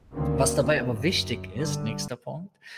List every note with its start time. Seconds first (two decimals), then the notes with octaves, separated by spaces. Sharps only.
0.14 D2 D3 D#3 A#3 C4 C#4
0.87 F#2
1.58 G2 D3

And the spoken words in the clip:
Was dabei aber wichtig ist, nächster Punkt,